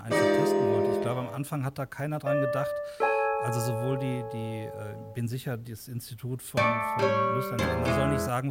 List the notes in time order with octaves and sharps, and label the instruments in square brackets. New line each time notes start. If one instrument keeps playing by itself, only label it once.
[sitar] E2 D#4 D5 [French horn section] G#3 F4 G4
[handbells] D5
A4 C#5 G#5
[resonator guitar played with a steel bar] A3 [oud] D5
[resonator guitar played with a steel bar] G3 C#5
[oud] E2 C5
[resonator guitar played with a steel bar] E3 G#3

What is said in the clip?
einfach testen wollte. Ich glaube, am Anfang hat da keiner dran gedacht, also sowohl die, die äh, bin sicher, das Institut von, von Nüssland, man soll nicht sagen,